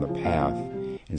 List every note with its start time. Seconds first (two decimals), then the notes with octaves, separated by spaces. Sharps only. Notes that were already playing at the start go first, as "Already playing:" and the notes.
Already playing: C#3
0.09 F3
0.25 A#2 F5
0.41 F3
0.58 C3
0.74 G3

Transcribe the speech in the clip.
the path, and